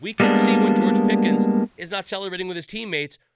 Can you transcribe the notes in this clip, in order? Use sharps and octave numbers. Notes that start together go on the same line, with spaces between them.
G3 G#3 A#3 B3 D4